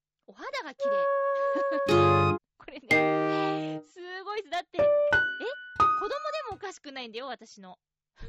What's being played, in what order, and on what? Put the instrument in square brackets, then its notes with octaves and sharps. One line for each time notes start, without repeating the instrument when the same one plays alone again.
[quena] C#5
[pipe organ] G2 D3 D#6 [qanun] F4 G#4
[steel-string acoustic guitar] D#3 [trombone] G4 [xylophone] C7
[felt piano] D5
F#6
D#6